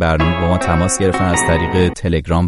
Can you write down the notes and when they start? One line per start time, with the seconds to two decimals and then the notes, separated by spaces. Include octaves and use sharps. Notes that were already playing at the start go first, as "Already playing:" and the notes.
0.20 E4 G#4 C#5
0.61 C4 F#4
1.14 C4 F#4
1.32 F2 A2 C3 B3 A#5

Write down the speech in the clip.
برنامه با ما تماس گرفتن از طریق تلگرام